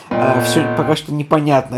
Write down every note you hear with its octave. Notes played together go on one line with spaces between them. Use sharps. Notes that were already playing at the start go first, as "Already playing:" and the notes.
A#2 B3 A4 C#5 D#5 G5